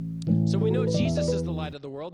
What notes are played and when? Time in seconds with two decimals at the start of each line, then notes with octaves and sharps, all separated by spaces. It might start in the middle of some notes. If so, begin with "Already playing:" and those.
Already playing: A1
0.27 A1 A2 E3
0.61 A4
0.68 F#4
0.76 A4
0.87 B4
0.94 E3 D5
0.99 E2
1.05 E5
1.17 D5
1.28 B4